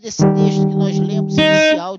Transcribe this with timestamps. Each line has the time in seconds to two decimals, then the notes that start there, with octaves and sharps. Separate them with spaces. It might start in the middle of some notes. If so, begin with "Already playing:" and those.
0.19 D#3 G3 G4
1.38 D#4